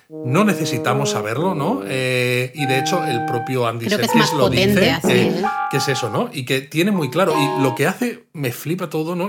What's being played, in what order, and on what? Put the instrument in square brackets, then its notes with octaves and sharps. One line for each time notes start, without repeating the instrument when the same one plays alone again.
[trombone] D#3
G#3
G2
[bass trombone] D#3 [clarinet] G5
[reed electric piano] B4 A5 A#5
F2 C3
F#3 G#3 A3 C#4 F#4
G5 G#5 D6 F6
[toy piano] F#4 A5
[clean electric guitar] D#4 [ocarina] F#4 [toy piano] E5 C6 [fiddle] G#5 A#5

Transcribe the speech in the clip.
No necesitamos saberlo, ¿no? Eh, y de hecho, el propio Andy Serkis lo dice, ¿eh? que, es eso, ¿no? Y que tiene muy claro. Y lo que hace, me flipa todo, ¿no?